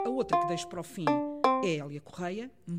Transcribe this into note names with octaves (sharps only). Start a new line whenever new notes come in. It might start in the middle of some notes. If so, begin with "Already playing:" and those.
Already playing: G4
F4
D4
C4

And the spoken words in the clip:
A outra que deixo para o fim é a Elia Correia, uhum.